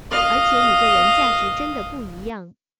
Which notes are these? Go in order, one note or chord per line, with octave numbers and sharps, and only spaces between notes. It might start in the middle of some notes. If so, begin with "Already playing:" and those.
D#5 F5